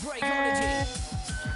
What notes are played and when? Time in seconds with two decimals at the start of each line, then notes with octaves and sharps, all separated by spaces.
0.22 C#4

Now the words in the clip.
Breakology.